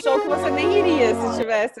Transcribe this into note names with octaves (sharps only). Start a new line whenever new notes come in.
A#4
G#4
F#2 F#3 A#3 F#4
G#4
F#4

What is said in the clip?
show que você nem iria se tivesse